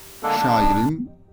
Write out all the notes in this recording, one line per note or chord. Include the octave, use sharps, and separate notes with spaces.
D3 G#3 A#3 D4 A4
F2 D4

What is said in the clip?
şairin